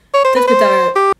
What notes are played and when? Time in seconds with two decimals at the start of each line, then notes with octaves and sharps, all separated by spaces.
0.14 C#5
0.24 C5
0.36 B4
0.47 C5
0.96 G4